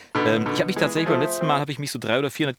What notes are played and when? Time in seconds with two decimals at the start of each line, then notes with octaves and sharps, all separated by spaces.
0.15 B2 D3 B3 F4 B4
0.46 B2 D3
0.76 E3 G#3
0.97 G#3
1.06 F3 A3 F4 G#4 C5 E5
1.41 C4